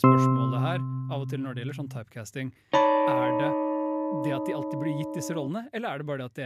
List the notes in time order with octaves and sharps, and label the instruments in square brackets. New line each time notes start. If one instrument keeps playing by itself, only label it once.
[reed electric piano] C3 C6 E6
[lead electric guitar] D#4 D5 [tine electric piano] C#5 A5 B5